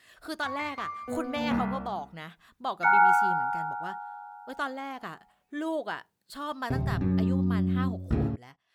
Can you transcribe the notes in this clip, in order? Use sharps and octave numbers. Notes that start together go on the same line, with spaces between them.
C#6
C7
D6
B3
D#2
C2
F#5 G#5 A#5 F6 F#6 C#7
D1 C3
F#2
D2 A2 C#3